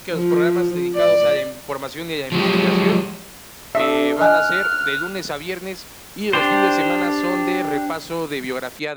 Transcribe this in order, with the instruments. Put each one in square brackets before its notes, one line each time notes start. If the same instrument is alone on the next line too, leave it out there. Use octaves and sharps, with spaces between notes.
[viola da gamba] F3
D5
[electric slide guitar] F3 F#3 G#3 G4
[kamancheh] D4 A4 [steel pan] E5
[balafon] D#5 G#5 [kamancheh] F6 [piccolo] F#6
[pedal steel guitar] D4 G4 C5